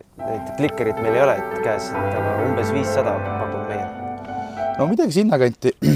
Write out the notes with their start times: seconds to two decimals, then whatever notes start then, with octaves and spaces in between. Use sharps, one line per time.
0.19 C2 E5 G5
0.41 C2
0.63 C2 A4
0.85 C2
0.97 A4
1.06 F#3 G4
1.28 F#3
1.50 F#3 A4
1.72 C2
1.94 G2 G4 B4
2.16 E3 G4 B4
2.38 G2 A4
2.61 A3 A4
2.82 E3 A4 C5
3.03 G2 B4 D5
3.25 A3 D5 F#5
3.48 G2
3.69 A3 D5 F#5
3.91 B2
3.99 D5 F#5
4.14 C2
4.28 D5 F#5
4.35 A3
4.57 C2 E5 G5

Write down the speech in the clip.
neid klikkerit meil ei ole käes, et aga umbes viissada pakume meie või? No midagi sinnakanti.